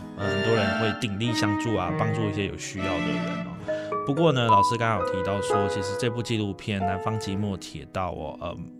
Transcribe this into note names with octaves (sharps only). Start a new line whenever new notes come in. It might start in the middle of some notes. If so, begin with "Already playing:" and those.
C3 D4 A#4 F6 A6
A3 F5 G5 E6
D#4
D#3
F3 A3 D4 E5
D#5
G#4
B4
B5
B4 C5 D#6
G#4 F5 D#6
A4 F5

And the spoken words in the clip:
呃，很多人会鼎力相助啊，帮助一些有需要的人哦。不过呢，老师刚刚有提到说，其实这部纪录片《南方寂寞铁道》哦，呃。